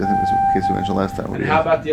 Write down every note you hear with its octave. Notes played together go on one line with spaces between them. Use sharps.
G5